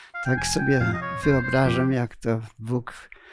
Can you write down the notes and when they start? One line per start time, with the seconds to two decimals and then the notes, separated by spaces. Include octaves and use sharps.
0.15 F5
0.26 G5
0.38 F1 G#5
0.59 G5
0.80 F2 C3 F3 F5
0.94 D#5
1.02 C#5
1.23 F1 C5
1.44 C5
1.64 F2 C3 F3 G4